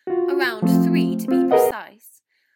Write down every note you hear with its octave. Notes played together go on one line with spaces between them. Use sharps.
F4 F#4
F3 A3 C4 F4
C4 F4
G#4 A#4 B4 D#5 F#5